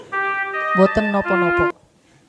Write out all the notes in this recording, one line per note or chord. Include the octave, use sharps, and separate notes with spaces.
G4
D#5
A5
F4